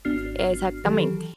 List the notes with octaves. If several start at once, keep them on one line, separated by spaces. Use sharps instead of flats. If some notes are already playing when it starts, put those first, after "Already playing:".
G#1 B3 D4 F#4 F6 C7
D#3 E3 F#3 G4 A4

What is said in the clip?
Exactamente.